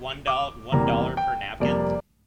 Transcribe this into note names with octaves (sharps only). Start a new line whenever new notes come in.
D6
E2 C3 G3 A#3 A#5
G5
F2 C3 G3 A#3 D5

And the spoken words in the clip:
one dollar one dollar per napkin?